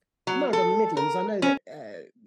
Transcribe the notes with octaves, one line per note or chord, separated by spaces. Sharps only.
F#3
A4
A#4
C#4